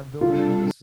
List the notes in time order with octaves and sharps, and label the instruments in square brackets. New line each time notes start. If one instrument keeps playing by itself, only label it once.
[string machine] C3 G3 D4 A4 [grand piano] F4